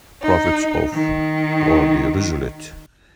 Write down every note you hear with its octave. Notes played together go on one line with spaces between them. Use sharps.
D#4
D#3